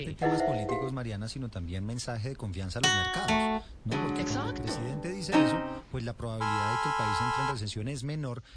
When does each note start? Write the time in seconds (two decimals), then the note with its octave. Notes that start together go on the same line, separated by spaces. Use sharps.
0.22 D#4 E4 G#4 B4 D#5 F#5
0.39 C5 E5 F#5
0.69 G4 G#4 F5
2.83 F#4
3.28 A3
3.91 D3 F#3 G#3
4.67 G2
5.32 C3 C4 C#4 D#4 D#5 A#5
6.41 A4 G#5 B5 C6 E6 F6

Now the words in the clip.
solamente temas políticos, Mariana, sino también mensaje de confianza a los mercados, ¿no? Porque cuando el Exacto. presidente dice eso, pues la probabilidad de que el país entre en recesión es menor